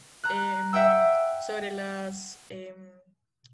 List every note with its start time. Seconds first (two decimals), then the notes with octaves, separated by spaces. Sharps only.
0.24 A#5 F#6
0.73 E5 F#5 G5 E6